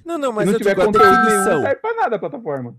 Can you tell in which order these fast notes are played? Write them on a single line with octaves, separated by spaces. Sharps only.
E6 F#5 G6